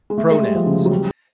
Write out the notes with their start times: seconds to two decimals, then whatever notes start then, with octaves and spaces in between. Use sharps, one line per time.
0.10 G#3
0.18 A3
0.30 G#3
0.42 G3
0.55 F3
0.66 C#3
0.78 G3
0.85 F#3
0.91 G3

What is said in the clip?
pronouns.